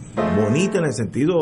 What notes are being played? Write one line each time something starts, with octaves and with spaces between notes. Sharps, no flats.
G#3 A3 F4 C5 D#5 E5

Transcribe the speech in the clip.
bonita en el sentido